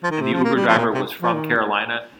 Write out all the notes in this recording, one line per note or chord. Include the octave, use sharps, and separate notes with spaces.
F3
D#3
C3
F3
A#3
G3
F3
A#2
C3
F3
D#3